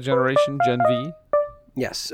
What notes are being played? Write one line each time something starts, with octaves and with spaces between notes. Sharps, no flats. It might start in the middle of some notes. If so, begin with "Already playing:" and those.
B4
D5
F5
F5
D#5
D5